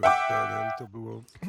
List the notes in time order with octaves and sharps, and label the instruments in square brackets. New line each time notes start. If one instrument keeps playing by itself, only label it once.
[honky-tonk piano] E5 F#5 G5 D6